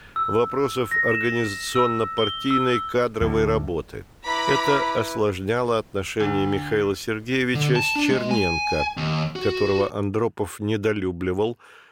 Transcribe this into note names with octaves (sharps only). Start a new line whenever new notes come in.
E6
A#6
E7
E6
G7
E6
E6
D2
E4 B4 A#5 B5 D6
D2
D3
A5
D4
G#3
G#5
D#2
F#4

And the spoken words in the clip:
вопросов организационно-партийной кадровой работы. Это осложняло отношения Михаила Сергеевича с Черненко, которого Андропов недолюбливал,